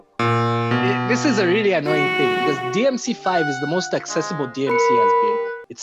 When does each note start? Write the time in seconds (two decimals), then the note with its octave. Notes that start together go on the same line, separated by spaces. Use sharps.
0.19 A#2
0.71 B2
1.87 F#4
3.25 F#5
4.10 G#3
4.68 A#4 B4 B5 C#7